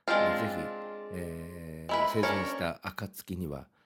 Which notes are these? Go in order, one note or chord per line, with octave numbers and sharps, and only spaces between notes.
G#3 C4 D4 F4
G#3 E4 B4
C#4 D4 A#4 C#5